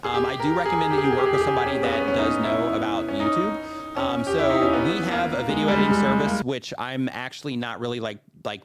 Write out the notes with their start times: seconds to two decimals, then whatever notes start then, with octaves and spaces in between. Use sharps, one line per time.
0.05 G#4
0.14 G4
0.40 A#4
0.65 G#4
0.90 G4
0.98 G#4
1.04 G4
1.12 G#4
1.19 G4
1.26 G#4
1.34 G4
1.41 G#4
1.48 G4
1.66 C#4
1.83 B3
1.93 C#4
2.08 C#4
2.18 D#4
2.44 E4
3.09 C#4
3.20 D#4
3.96 C#4
4.27 G4
4.39 E4
4.50 D#4
4.62 C#4
4.73 B3
5.11 A#3
5.49 G#3
5.68 G3
5.78 G#3
5.88 G3
6.07 G#3
6.26 A#3